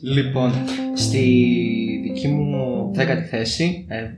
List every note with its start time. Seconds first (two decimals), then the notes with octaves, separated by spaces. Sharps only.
0.13 C3
0.34 C3
0.56 C4
0.78 C4
1.00 A2
1.21 F3
1.44 C4
1.66 G3
1.88 C4
2.10 C5
2.32 G3
2.53 C5
2.75 G3
2.97 E3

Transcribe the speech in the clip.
Λοιπόν, στη δική μου δέκατη θέση ε,